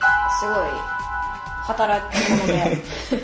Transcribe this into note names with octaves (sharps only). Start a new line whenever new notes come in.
G5 G#5 B5 C6 E6 F#6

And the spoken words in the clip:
すごい働き者で